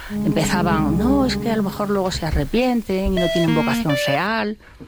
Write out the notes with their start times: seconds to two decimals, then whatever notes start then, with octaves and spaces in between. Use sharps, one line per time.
0.10 C2 D3 G3 G#3
3.17 E5
3.48 A#3
3.90 D5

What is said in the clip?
empezaban, no, es que a lo mejor luego se arrepienten y no tienen vocación real.